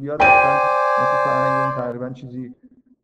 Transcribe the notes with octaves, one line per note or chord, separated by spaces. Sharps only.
C5 D5 G5 G#5 D#7